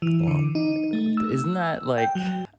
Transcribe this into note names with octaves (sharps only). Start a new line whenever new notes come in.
E3
D3
D#4
A3
E6
G5
F#3